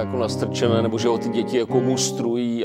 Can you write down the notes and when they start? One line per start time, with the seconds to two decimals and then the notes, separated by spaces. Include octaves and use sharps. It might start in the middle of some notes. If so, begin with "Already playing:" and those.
Already playing: G2
0.26 C3 G3 C4 D#4
0.61 G#2
0.96 A#2 G3 C#4 G#4
1.68 C3 G3 C#4 G4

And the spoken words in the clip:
jako nastrčené, nebo že ho ty děti jako mustrují